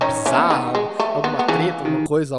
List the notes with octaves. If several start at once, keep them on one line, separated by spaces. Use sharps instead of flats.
D#3 C#4 D#4
E3 C#4 E4
B3
D#3 D#4
G#3
A3
B3
B3
C#3 E3 C#4
D#3